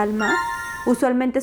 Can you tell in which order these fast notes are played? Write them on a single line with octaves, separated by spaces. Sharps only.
F6 A#6 A#5 A6 C6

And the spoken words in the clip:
alma. Usualmente